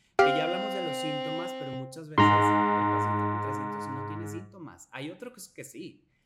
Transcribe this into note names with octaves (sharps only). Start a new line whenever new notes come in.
C4 G4 F5
G#2 A#5 C6